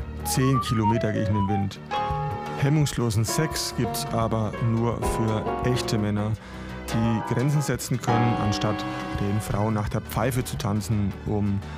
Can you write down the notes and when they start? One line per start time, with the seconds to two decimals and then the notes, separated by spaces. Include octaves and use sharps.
0.24 G#5
0.40 C#6
0.52 D6
0.65 D#6
0.82 A#5
0.94 E5
1.14 C#5
1.33 B5
1.48 G5
1.91 G#4 C5 G#5 C#6
3.28 E4 F4 C#5 D5
3.84 A#3
4.53 C5 C#5
5.02 F3 G3 G#3 B3
5.46 A#3 C#4 F#4
5.74 A#2 C5
6.89 A#2 G#4
7.04 G3 D#4 B5 D6
7.19 E4 G4 B4 F#5
7.37 D5
7.52 G#4 A#4 C5
8.07 G1 G2 D#4 G4 C#5 F#5 G#5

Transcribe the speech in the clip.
10 Kilometer gegen den Wind. Hemmungslosen Sex gibt's aber nur für echte Männer, die Grenzen setzen können, anstatt den Frauen nach der Pfeife zu tanzen, um